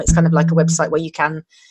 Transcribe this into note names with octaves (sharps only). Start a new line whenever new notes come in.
E3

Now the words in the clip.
It's kind of like a website where you can